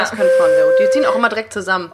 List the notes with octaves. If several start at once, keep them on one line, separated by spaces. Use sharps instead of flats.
C5